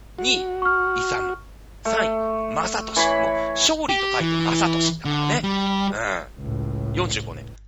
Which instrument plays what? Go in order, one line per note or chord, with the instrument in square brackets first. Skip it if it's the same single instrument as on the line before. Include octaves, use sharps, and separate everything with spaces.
[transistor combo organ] F#4
[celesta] C#6 F6
[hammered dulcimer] A3
E3 C#5 B5
[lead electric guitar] G4
E3
D3
G3
[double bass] C#2 A2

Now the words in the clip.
2位、勇。3位、正俊。もう、勝利と書いて正俊だからね。うん。45年。